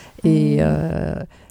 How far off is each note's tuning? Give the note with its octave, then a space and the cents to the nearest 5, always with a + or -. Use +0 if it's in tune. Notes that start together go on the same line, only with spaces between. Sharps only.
A3 -45